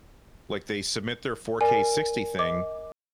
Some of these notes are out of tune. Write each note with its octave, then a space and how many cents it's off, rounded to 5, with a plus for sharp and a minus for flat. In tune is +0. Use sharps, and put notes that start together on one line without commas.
A#4 +0 D5 +0 G#5 +0
D#5 +25 D6 -5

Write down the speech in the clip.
like they submit their 4K 60 thing,